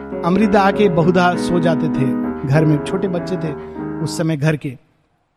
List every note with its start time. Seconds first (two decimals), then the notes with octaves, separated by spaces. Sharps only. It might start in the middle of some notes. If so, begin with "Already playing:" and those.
Already playing: C#2
0.12 C#3 F#3
0.41 C#2
0.73 C#3 F#3
1.02 B2
1.33 G#3 B3 D#4
1.63 B2
1.94 G#3 B3 D#4
2.24 D#2
2.55 C#3 E3
2.85 D#2
3.15 C#3 E3
3.45 D#2
3.75 D#3 G#3 D#4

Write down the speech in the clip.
अमृता आके बहुधा सो जाते थे, घर में। छोटे बच्चे थे उस समय घर के।